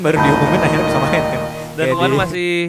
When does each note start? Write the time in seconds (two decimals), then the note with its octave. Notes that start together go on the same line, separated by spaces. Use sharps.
0.16 D2 G2 A#2 D#3 D#5 A5 B5 G6
1.92 E3 C6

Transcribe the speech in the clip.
baru diumumin akhirnya bisa main kan Dan Kayak kemarin di- masih